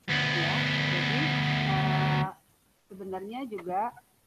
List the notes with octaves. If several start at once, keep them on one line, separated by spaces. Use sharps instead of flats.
D2 B3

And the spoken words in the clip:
ya, jadi eh, sebenarnya juga